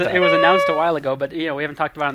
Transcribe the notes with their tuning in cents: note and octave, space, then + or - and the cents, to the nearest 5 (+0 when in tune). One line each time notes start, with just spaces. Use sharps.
C#5 +35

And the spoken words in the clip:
it was announced a while ago, but you know we haven't talked about it on